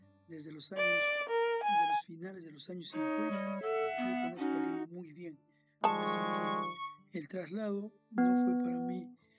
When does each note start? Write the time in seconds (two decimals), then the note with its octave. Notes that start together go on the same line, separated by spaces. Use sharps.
0.77 D5
1.29 A#4
1.63 G#5
2.93 D#4 C#5 D#5
3.31 G3
3.62 A4 E5 F#5
3.98 B3
4.37 C#4 D#4 F#4
5.84 D#3 F3 G3 G#3 G#4 A5 C#6
8.18 B3